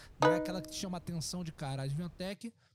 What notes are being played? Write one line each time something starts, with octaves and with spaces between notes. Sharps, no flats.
D#4 B4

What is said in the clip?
não é aquela que te chama atenção de cara. A Sviantec